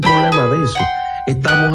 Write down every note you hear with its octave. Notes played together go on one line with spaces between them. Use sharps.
C4 D4 G5 B5
G#4 B4
F#5 G5 C6
B3 G4 F#6 G6